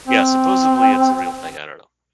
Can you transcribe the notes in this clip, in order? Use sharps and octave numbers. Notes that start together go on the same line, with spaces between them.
C4